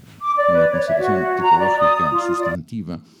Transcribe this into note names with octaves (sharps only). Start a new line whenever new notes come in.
D6
D5
B4
C#5
E5
F#4
A#5
D5
D#6
F4
D5